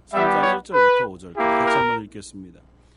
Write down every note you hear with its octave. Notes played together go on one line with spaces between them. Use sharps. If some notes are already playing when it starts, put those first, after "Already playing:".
G3 B3 G4 E5
C#5
B4
A#3 E4 G4
A#4